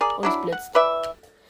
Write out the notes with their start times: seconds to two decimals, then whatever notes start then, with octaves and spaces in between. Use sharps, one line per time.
0.01 G#4 A#4 D5
0.23 F#3 D4 E4
0.52 F#5
0.75 E3 B4 D5 E5